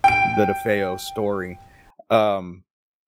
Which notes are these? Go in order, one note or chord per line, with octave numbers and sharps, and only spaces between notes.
G5 D7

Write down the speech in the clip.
the DeFeo story. Um,